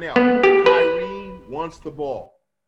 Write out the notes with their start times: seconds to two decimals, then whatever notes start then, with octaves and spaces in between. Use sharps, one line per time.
0.16 B3
0.43 G4
0.66 B4